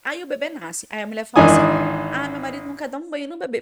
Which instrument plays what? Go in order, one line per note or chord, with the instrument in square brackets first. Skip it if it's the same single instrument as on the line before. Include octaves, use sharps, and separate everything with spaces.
[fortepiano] G#1 E3 D4 D#4 G#5 D#6